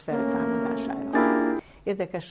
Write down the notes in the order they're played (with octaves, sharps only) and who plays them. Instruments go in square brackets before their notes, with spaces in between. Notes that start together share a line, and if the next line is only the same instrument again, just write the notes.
[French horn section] B2 A3 C#4 [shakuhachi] A#3
[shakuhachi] A#3 [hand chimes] D4 F4 A6 [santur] E4 G4 G#4